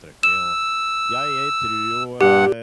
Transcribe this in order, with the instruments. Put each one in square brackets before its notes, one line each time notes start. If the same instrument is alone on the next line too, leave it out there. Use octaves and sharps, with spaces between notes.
[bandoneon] E6 [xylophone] E7
[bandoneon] G2 F#5 [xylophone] G4